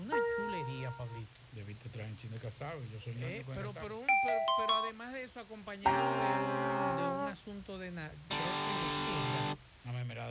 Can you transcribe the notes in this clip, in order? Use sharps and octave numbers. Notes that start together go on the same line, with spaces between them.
A#4
G5
E5
C6
C#6
C3 C#4 G5 A#5
D3 G3